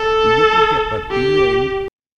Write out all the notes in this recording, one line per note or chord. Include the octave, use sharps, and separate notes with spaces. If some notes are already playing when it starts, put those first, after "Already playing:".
Already playing: A4
G4